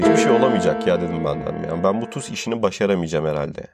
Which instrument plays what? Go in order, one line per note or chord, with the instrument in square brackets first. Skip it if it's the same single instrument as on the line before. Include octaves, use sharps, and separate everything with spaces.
[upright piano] A3 A#3 E4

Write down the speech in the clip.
Hiçbir şey olamayacak ya dedim benden. Yani ben bu TUS işini başaramayacağım herhalde.